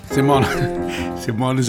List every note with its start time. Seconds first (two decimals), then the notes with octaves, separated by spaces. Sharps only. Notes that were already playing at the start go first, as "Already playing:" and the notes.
0.10 F2 G#4
0.32 F2 G4
0.54 F3
0.77 F2
0.98 F2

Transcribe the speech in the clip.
Θυμώνω. Θυμώνεις,